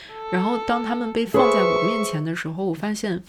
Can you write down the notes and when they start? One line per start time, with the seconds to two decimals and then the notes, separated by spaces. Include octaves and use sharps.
0.13 A4
1.34 G#4 B4 C5 E5 C#6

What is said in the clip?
然后当他们被放在我面前的时候，我发现